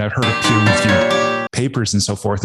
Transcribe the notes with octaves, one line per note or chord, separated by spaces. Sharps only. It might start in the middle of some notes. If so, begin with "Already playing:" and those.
A#2 G4
G#2 G4
B2 G3
A#2 C#5
G4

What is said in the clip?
I've heard of peer reviewed papers and so forth.